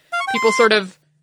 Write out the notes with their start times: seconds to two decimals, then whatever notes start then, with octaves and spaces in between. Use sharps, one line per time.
0.13 F5
0.20 C#6
0.28 G5
0.35 C6